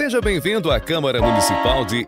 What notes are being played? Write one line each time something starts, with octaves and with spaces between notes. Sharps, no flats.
C#4 D#4 E4 D5 F5 A5 A#5